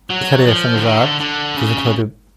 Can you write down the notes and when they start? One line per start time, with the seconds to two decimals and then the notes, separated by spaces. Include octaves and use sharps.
0.10 F#3
0.46 F3
0.75 D3
0.84 D#3
1.02 D3
1.20 D3
1.57 C#3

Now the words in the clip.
ich hatte ja schon gesagt, wir sind heute